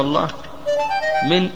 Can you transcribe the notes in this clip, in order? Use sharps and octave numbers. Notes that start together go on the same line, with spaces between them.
D5
A5
G5
D#5
G5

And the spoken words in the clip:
الله من